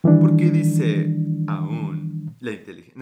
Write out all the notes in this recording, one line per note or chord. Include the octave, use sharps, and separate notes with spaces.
D#3 E3 G3 D4